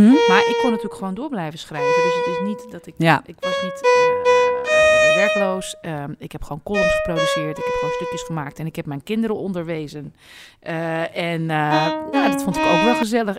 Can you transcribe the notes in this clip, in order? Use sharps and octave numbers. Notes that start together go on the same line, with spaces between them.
A#4
B4
C#5
B4
B4
D#5
D#5
C#5
B4
D#4
C#4
D#4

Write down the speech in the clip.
Mhm. Maar ik kon natuurlijk gewoon door blijven schrijven. Dus het is niet dat ik... Ja. Ik was niet eh, werkloos. Ehm, ik heb gewoon columns geproduceerd. Ik heb gewoon stukjes gemaakt. En ik heb mijn kinderen onderwezen. Eh, en eh, nou, dat vond ik ook wel gezellig.